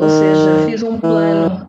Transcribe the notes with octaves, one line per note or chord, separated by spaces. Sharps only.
D#3
E3